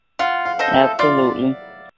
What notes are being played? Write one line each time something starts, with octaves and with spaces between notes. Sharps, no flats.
F4 F#5
F5
A4 C5 D#5
E5
F4 D5